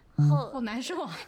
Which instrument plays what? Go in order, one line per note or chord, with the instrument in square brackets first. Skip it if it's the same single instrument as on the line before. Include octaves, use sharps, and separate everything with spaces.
[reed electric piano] D3